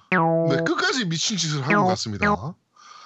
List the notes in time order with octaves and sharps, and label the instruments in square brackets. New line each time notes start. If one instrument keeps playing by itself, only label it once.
[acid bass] F#3
E3
G#3
F#3
G#3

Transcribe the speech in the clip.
네, 끝까지 미친 짓을 하고 갔습니다.